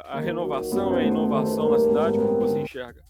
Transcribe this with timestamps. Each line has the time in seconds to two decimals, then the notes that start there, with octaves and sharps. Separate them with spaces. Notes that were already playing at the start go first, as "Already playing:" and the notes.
0.13 D#3 A#3 A#4
0.42 F#3
0.71 F#2 B3 B4
0.91 C5
1.00 A3 B3 B4
1.30 D#3 A4
1.43 C5
1.52 B4
1.59 G3 A#3 A#4
1.89 G#2 B3 B4
2.13 A#4
2.18 B3 C4 B4
2.47 D3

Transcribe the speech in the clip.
a renovação e a inovação na cidade, como que você enxerga?